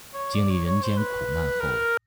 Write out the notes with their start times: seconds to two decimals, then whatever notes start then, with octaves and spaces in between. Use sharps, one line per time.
0.14 C#5
0.35 D5
0.51 C#5
0.66 C#5
0.82 C5
0.98 B4
1.60 A#4